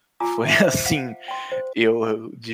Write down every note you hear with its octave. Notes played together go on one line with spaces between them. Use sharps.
F4 G#5 A#5 D6 E6
E5 D6
C5
F5 F#5
G5 C6
C5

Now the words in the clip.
Foi assim, eu